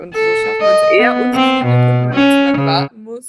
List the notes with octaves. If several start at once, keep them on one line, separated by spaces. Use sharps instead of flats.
A4
D#5
B3
C4
B2
C#4
C#3